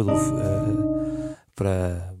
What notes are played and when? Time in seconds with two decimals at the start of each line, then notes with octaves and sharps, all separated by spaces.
0.08 G#1 C3 D4 D#4 D#5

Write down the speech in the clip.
Aduf uh, para,